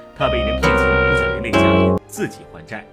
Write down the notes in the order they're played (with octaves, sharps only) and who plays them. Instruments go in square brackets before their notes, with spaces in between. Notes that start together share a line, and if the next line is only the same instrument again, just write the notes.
[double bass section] C2 C3 [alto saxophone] D#5
[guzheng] F#3 B3 C4 [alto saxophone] A#4
[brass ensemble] F#2 [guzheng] G#3 C4 C#4 [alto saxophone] E4